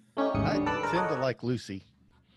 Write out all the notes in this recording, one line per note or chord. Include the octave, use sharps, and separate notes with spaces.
A3 C#4 D#4 G4
A1 D#2 G#2 C#3 D#6 C#7
D3 G3
A4 B4 A5 D6 E6 F#6
G#4 A#4 C5
A4 C#5 D#5 F#5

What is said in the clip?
I tend to like Lucy.